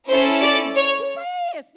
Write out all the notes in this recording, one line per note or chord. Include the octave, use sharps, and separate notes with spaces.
C#4 E4 A4 C5
D5
C#5